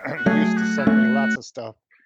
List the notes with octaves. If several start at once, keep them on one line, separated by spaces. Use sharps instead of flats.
F#4
F#3 A3 G#4
F#4
E4
A3 C#4 F#4